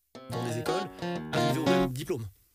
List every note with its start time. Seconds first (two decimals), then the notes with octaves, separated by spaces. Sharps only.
0.15 C3
0.32 F3 G#3 C#4 F#4
0.49 D#3
0.66 F#3 C#4 F#4
0.82 F#2
0.99 C#3 F3
1.16 D#2
1.33 D#3 A#3 F4
1.49 C3
1.66 F#3 C#4 F4